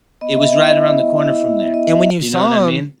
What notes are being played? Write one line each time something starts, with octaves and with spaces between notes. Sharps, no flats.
B3 D#5
E5
D#5
E4
B3
E4
B3 E5
D#5
E5
F#4